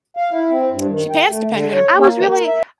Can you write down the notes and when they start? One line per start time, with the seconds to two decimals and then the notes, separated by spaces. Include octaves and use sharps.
0.17 F5
0.31 E4
0.50 C4
0.72 G2
0.89 D#3
1.10 G5
1.29 A3
1.50 D3
1.73 C#5
1.94 A#3
2.47 E5